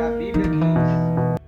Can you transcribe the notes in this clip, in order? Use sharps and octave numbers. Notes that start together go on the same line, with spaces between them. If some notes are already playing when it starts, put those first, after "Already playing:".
Already playing: A#3
F3 D#4
E3
D#3
E3
B2
B2